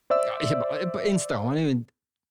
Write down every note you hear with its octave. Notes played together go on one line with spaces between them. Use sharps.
C5 D5 E5 E6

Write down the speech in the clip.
Ja, ikke bare på Instagram. Han er jo en